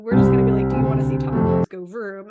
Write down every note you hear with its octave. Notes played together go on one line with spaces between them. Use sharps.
C2 C3 G3
D2 C3
F2 C3 A3